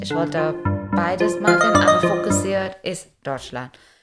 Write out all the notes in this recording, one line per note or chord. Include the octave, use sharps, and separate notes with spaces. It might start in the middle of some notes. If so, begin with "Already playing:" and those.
Already playing: G2
D3
F3
G2
G2
F3
F3 F5
D#5
G2 D5
D#5
F3
G2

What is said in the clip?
Ich wollte beides machen, aber fokussiert ist Deutschland.